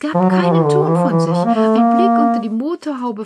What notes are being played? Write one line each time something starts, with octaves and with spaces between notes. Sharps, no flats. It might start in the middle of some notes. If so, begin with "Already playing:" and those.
F3
F#3
F#3
F3
E3
D3
D#3
E3
F3
E3
E3
F3
A#3
A3
A#3